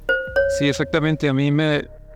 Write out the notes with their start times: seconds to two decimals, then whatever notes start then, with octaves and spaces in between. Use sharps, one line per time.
0.09 C5
0.36 C#5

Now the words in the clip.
Sí, exactamente. A mí me,